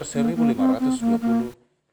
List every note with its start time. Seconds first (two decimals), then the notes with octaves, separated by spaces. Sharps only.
0.15 A#3
0.36 A#3
0.57 C4
0.80 C4
1.00 A#3
1.21 A#3